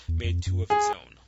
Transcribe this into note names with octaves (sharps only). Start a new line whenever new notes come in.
E2
F2
F#2
G#4